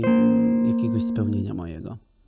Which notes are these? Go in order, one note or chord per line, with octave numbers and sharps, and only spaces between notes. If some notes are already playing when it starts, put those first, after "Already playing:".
A#3 C5